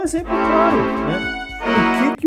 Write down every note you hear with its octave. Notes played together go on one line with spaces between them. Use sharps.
A3 C4 C#4 E4 G4 C5
F#5
F#3 A#3 E4 A#4 D#5 F#5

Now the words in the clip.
exemplo claro, né? Por que, que